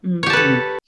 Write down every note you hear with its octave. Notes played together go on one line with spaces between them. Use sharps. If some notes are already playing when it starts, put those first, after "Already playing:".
G4 A4 B4 C#5 A5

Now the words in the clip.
嗯嗯。